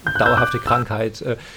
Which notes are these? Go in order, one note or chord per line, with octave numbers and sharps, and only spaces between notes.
G6
F#6
E6 G6
D6 F#6
E6